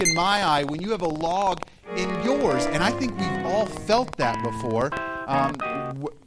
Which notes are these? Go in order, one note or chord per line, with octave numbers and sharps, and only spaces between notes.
C7
F#3 A3 F#4 G#4 A#4 D5
D4 E4 A#4 B4 D5 F5
G#2 G3 C4 F4
G2 C#3 E3 C4 F4 F#4
D#3
A2 B5
E4 G4 C5
E2 A#3 D#4 C#5
A#3 F#4 G4 D#5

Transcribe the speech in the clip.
in my eye when you have a log in yours? And I think we've all felt that before. Um, w-